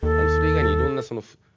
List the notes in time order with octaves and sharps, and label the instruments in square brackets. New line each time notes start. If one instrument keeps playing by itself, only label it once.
[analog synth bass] D#2 [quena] A4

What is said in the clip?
あのそれ以外にいろんなその